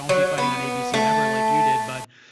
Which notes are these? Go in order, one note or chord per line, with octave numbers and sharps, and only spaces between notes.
F#3
B3
A3